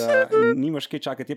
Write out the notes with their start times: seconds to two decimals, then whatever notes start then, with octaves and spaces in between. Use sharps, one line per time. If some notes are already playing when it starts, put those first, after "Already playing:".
0.08 D5
0.14 C5
0.32 A4
0.42 A#4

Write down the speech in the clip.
Da, nimaš kaj čakati.